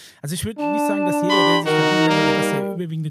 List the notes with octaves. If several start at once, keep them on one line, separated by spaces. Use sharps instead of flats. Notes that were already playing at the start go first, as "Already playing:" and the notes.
D4 A5
G4 B5 C6
D#3 D#4 F#4 A#4 A#5
G3 A#3